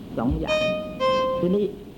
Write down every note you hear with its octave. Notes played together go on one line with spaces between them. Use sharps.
D#5
C5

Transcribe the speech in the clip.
สองอย่างทีนี้